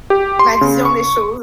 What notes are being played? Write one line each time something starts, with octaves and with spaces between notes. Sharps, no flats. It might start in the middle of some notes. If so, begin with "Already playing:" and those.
G4
C6
C#3
C#6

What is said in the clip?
ma vision des choses.